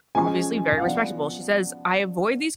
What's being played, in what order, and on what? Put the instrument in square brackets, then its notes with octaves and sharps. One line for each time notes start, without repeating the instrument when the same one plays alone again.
[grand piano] F3 G#3 C#4 G#5
F5
F3 B3 D4 F#5